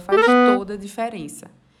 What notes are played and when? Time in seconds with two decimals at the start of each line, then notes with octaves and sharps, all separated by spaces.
0.12 G4
0.17 A4
0.22 A#4
0.27 B3